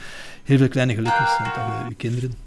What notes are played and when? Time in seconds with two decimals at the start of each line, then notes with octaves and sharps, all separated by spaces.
1.06 A#3 F5 G5 F#6
1.45 F#4